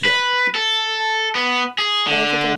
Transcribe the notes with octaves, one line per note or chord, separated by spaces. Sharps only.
B4
A4
B3
G#4
D3